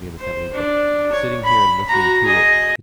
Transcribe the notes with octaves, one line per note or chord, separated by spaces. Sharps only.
C5
D4
C#5
B5
F#4 A#5
G#4 D#5